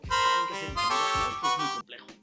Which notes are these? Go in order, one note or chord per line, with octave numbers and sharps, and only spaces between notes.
A#4 C5 B5
G3
F4 C6 D#6
G4 A4 C#5
F#4 B4 C#6
G4